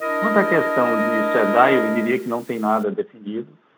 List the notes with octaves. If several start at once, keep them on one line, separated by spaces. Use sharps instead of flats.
D4 E4 A#4 D#5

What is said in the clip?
Quanto à questão de SEDAI, eu diria que não tem nada definido.